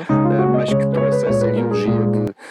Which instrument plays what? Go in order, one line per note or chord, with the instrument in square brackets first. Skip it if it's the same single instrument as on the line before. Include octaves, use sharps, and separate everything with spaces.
[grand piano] C#3 G#3 D#4
F4
F#4
D#5
C#3 G#3 C#5
B4
C#5
B4
A#2 G#3 C#5
B4
A#4
G#4
A#2 G#3 G#4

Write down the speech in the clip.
uh, mas que trouxe essa ideologia de,